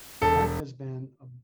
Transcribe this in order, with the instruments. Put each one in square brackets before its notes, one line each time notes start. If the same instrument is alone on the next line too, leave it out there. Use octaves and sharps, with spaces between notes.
[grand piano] E1 A4